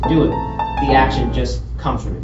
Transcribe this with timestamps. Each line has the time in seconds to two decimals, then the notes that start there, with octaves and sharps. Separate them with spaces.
0.03 C#3 E3 A3 C4 A5
0.32 A#5
0.59 A5
0.77 G#5
0.88 D#3 G#3 C#4 G5